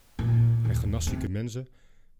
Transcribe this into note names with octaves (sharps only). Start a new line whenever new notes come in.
A#2
D#2
C3